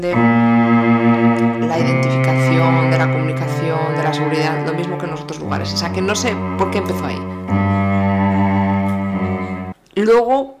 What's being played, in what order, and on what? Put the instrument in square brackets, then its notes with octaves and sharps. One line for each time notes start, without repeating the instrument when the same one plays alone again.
[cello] A#2
C3
D3
G2
F#2
G2
F#2